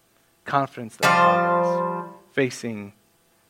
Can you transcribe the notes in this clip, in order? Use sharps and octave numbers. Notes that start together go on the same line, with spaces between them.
F3 G3 C5 F5